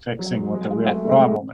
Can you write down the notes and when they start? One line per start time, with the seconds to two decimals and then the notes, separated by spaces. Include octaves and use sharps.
0.19 F#3
0.37 G#3
0.55 G#3
0.73 G#3
0.91 A3
1.05 A3
1.09 G#3